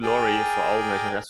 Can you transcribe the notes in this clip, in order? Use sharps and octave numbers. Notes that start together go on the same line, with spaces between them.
G#4 A#4 D5 G5 G#5 A#5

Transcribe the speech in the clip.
Laurie vor Augen. Ich dachte,